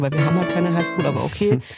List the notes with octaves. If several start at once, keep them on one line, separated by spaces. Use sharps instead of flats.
D5
E3 A3 C#4 C#5
D5
C#5
C5
C#5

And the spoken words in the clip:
weil wir haben halt keine Highschool, aber okay,